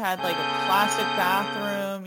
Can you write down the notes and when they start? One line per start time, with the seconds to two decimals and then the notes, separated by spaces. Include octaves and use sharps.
0.19 C#3 B3 A4 G#5 D#6 G6